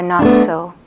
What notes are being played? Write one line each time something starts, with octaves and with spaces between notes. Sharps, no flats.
A3 B3 D4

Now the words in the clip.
not so